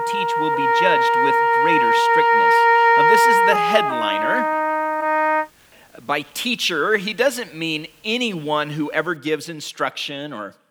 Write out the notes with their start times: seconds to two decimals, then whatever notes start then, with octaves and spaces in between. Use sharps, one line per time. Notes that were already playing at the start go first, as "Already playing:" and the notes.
Already playing: A#4
0.55 A#4
3.53 G#4
3.90 D#4
5.01 D#4